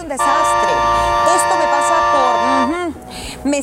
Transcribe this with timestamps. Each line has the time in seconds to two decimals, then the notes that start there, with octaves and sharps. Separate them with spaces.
0.19 F4 D5 A5 A#5 D6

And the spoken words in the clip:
un desastre. Esto me pasa por, me